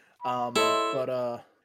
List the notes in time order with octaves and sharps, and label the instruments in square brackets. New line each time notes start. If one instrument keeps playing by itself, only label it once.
[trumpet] B5
[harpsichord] E4 [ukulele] A4 C#5 D#5 [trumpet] C6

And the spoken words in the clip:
Um, but uh,